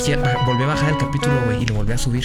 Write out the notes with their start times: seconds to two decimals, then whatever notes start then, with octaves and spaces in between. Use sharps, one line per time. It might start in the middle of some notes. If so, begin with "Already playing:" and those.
Already playing: B3
0.23 F#5
0.36 B5
0.48 B5
0.61 C#6
0.73 C#4 B5
0.82 C#6
0.91 B5
1.01 C#6
1.10 B5
1.19 B3 C#6
1.29 B5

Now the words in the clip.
bajé- baj- volví a bajar el capítulo, güey, y lo volví a subir.